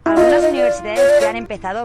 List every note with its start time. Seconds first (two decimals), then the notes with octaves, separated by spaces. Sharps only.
0.06 E4
0.17 F4 D#5
0.30 D5
0.42 D#5
0.57 D5
0.97 C#5
1.09 D5
1.20 C#5